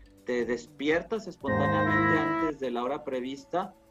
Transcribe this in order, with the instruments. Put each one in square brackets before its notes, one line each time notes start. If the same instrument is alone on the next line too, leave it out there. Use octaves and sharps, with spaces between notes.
[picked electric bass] D#2 G#2 [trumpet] C5 [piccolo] A#6
[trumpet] E4